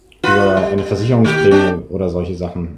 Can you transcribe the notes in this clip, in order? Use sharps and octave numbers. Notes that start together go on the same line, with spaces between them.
F4 F#4 B4
G3
G3
D#3 A#3 G4
C4 D4 G4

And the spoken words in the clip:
über eine Versicherungsprämie oder solche Sachen.